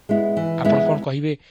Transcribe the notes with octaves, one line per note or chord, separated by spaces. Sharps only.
G#3 B3 E4
E3
G#3 B3 E4